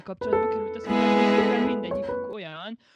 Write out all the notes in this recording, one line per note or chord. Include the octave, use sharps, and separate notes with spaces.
B4
A4
G#3 B3 E4 G#4 B4
A4
B4
C#5
B4